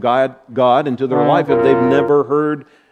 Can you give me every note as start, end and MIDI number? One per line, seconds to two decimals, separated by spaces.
1.11 1.37 50
1.49 2.04 42
1.49 2.04 65
1.49 2.04 70